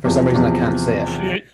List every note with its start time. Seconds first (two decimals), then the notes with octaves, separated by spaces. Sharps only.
0.05 E2 C3 F3
0.35 E2 C3 F3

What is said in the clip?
For some reason, I can't say it.